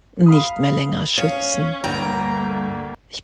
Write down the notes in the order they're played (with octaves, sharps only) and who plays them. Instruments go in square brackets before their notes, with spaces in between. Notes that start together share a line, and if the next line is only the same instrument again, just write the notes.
[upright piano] F5 B5 D#6
[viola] C#4 [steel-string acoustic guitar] C#5 [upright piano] F5
[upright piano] D2 G5 A#6 [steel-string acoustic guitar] G2 A#5 [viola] A3 A#3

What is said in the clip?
nicht mehr länger schützen. Ich